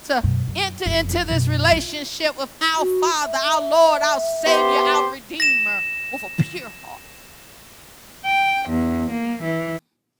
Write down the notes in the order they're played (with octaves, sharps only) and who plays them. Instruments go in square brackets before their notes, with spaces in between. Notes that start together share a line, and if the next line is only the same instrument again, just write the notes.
[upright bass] F#2 B2
F#2
F#1 F2
F#2 B2
D#4 F4
[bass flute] F#4
E5
[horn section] B3 G4 C5
[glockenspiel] A#6 E7
[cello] G5
E2
A#3
E3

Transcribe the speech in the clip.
to enter into this relationship with our Father, our Lord, our Savior, our Redeemer with a pure heart. Mm.